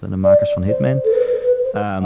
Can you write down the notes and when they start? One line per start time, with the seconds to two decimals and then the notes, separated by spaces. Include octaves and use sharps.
0.24 D5
0.68 C5
1.04 A4
1.13 B4
1.42 B4
1.65 C5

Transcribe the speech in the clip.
en de makers van Hitman. Ehm,